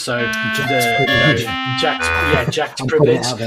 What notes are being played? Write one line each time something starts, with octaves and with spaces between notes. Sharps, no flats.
A3
F5
C#5 D5 F5 C#6
C4
E2 B4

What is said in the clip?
So the privilege. you know jacked yeah jacked privilege.